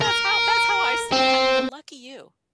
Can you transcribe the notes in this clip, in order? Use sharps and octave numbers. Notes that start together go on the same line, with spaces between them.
A#4
C4